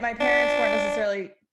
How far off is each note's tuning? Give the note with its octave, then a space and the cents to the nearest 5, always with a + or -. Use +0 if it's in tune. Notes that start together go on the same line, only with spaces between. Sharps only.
D4 -10